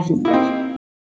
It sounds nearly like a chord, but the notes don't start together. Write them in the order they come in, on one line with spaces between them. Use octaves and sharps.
E4 A#3 D#4 C4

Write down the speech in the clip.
venir.